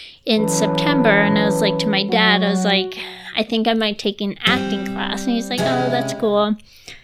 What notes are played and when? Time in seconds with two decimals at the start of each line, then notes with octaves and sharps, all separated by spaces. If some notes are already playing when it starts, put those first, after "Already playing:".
0.38 E3 F#3 C#4 A4 B4
2.09 F#3 F#4
4.47 G3 C4
5.58 C3 G#3 C#4 E4